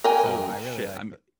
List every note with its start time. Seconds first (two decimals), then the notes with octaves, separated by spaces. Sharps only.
0.04 A#4 G5 G#5